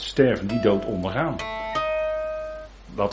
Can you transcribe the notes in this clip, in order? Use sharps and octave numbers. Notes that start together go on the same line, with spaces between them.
E5
A3
D#4